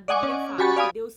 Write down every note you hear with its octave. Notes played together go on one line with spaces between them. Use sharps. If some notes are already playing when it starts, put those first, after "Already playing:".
D5 D#5 F#5 G#5 C#6 D6
C#4
F#4 G4 G#5 B5 C#6 A6
D5 F5 G#5 B5 D#6